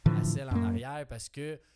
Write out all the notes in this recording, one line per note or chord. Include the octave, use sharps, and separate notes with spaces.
A2 D3 E3 F3
F#2 A#3